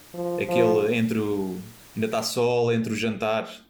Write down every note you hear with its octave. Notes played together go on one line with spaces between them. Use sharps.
F3
F3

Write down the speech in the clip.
aquele entre o. ainda está sol, entre o jantar,